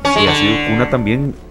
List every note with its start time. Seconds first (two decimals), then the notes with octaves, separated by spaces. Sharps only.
0.05 C#4
0.16 G#3
0.27 D3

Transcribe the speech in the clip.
eh, ha sido cuna también